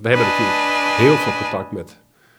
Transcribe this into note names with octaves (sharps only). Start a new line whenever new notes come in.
D4 B4 D#5 G#5 A5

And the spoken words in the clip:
We hebben natuurlijk heel veel contact met